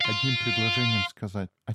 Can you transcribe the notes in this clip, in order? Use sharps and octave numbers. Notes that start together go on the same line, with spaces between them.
F5 C6